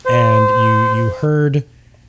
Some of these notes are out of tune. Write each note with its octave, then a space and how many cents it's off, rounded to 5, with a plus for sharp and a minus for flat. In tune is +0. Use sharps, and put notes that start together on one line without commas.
C5 -25